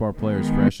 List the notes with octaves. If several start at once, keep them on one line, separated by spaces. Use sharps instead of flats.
D#3 G#3 B3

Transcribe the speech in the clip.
our players fresh